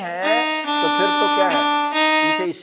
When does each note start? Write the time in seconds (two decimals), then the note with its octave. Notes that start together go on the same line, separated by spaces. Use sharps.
0.23 D#4
0.66 D4
1.50 D4
1.93 D#4